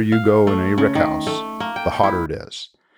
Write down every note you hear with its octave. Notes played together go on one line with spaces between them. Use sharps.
F5
A3
C#3
D#3
A3
A#3
G5
E4